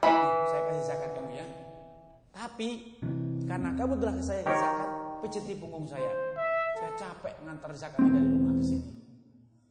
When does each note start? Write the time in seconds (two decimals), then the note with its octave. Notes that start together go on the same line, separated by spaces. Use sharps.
0.03 E3 B5
3.02 C3 E3
3.58 E2 C4
4.46 D#3 G4 A#4 C#5
5.98 C5
6.37 E5
6.76 A4
7.99 E1 E2 C4